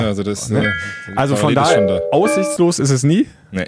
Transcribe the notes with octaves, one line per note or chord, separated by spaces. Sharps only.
F6 G6 G#6 B6 C#7 G7
G#4 B4 D5 G5
D#4 D5 D6 G6 D7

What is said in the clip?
Ne? Also, das, Ne? Also von schon da. aussichtslos ist es nie, Nee.